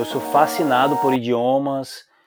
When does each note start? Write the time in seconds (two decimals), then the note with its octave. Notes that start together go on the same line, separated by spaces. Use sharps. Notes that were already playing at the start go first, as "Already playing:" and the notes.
Already playing: D#4 G#5
0.10 A#3 C#5 F5
0.24 F#5
0.34 A#3 C#5 F5
0.57 A#3 F5 G#5
0.81 D#4 F#5 A#5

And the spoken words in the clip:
Eu sou fascinado por idiomas,